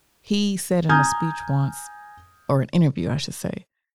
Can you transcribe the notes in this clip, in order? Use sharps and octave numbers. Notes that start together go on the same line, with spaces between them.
G#5 A#5 D#6 F6 G6 G#6